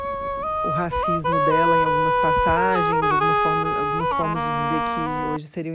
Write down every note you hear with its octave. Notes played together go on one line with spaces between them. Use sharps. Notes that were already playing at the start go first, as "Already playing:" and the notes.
Already playing: C#5
D#5
B4
D#5
B4
C#5
B4
B4
A#4
G#4
A#4
G#4
F#4
G#4
G#4
B4
C#4
G#3
A#3
B3